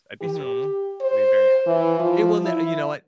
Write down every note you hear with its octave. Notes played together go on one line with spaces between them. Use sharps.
G4
C5
E3
F3
E4